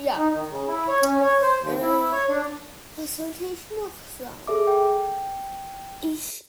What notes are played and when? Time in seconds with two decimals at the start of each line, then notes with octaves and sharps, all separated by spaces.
0.18 D#4
0.35 D#3
0.51 C#3
0.68 E4
0.88 C#5
1.03 C#4
1.21 C#5
1.42 C5
1.61 D#2
1.82 E4
2.13 C#5
2.29 D4
4.47 G#4 A4 E5 D6
4.67 G5